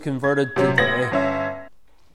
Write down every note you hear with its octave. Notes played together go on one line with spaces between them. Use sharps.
G#6
C3 F#3 C#4
A1 B3 G#6 A#6 F#7
G1 C#4 E5